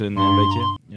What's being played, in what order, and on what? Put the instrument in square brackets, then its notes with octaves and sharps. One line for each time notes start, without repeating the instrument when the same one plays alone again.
[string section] G2 [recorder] C6
[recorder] A#5
C6